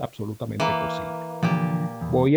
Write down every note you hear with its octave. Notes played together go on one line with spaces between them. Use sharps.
E3 A#3
A#2 D3 E3 F3 G4
E2